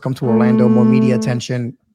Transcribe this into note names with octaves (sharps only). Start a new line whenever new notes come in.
A3